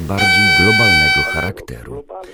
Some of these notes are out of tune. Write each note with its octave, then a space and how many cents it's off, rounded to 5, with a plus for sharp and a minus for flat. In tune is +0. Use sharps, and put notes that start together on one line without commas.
G5 -40